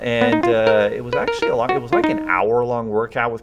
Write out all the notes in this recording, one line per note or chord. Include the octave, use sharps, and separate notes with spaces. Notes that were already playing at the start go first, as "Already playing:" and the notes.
B3
D#4
F4
A#4
B4
A#4
A#4
F#4
F4
D#4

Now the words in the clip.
And uh, it was actually a lot, it was like an hour long workout with